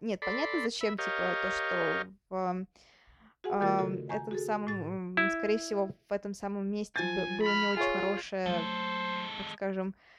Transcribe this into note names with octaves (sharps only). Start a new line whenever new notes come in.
A4 D5 B5 C6
E5 B5
G4 A#4 C#5 D#5 F5
F#4 G#4 F#5 G#5
D#3 A3 F4 A#4 D5 A6
C#3 F#4 A4
G#5 A#5 C#6 G6
F#4 G#4 A4
A2 A6
E4
F3 G#5 A6
B5 F6
F4 G#4 C#5
F#3 G#3 A3 A4 C5